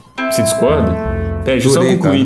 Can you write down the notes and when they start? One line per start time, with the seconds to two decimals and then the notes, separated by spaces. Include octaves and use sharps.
0.18 C4 E4 A4
0.68 E2 A3
1.05 C2 F2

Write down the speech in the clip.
você discorda? É, deixa eu só Jurei, concluir cara.